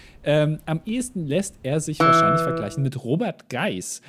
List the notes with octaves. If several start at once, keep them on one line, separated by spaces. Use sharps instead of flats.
E3